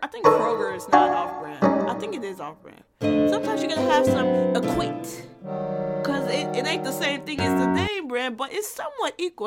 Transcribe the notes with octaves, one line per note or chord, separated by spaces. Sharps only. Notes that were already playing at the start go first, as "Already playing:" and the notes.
D#4 A4 B4 C#5 A#5
D4 F#4 F5 G#5
G3 C#4 D#4
F2 D3 A3 D4 D#5
C#4 D#4 G4
C4 G4 B4 G5
F#3 B3 C4 D4 E4
B2 D3 E4 F4 D5
D#3 F#3 G3
F#2